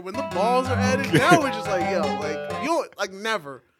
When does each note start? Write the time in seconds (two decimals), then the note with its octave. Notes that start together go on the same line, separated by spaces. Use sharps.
0.14 E4
0.31 F#3
0.65 G2
0.84 A2
1.07 A#2
1.22 C5
1.41 E3
1.65 D#3
1.81 G3
2.03 G#4
2.22 D3
2.50 F3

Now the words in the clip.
When the balls are added, now we're just like, yo, like you don't like never,